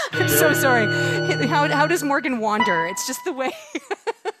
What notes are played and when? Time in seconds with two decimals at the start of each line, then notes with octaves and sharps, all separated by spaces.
0.14 A#2 D#3 F#6
2.60 B5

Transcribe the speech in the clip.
I'm you so know, sorry. How how does Morgan wander? It's just the way.